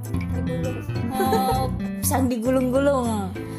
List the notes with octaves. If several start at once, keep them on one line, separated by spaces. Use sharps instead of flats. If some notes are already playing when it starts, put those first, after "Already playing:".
F2
F2
E3
G#2
A#2
A#3
A3
G3
B1
G3
F#2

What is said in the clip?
digulung. Pisang digulung-gulung.